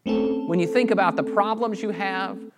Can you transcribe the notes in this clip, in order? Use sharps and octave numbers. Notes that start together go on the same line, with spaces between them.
A3 C4 C#4 A4